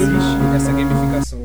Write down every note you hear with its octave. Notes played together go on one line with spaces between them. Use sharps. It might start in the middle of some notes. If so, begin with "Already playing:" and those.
Already playing: C#3 F#6
F#3
C#3
C#4
C#3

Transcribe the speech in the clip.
Existe essa gamificação.